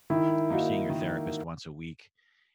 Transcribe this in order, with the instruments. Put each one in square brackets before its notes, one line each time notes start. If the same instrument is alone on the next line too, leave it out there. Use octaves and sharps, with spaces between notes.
[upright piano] D#3 [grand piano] E4
[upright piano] A#3 D#4 F#4
D#3